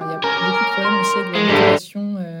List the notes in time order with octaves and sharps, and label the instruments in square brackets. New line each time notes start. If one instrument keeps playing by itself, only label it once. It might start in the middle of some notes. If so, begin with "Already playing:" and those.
[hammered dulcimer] G4
[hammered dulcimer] C#4 [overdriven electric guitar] A#4
[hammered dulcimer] C6
[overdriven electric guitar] G#3
[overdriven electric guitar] G#2 G3 [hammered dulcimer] D3 A3 B4